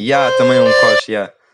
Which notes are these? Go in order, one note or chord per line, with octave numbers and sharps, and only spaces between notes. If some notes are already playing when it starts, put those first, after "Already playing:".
C5
D5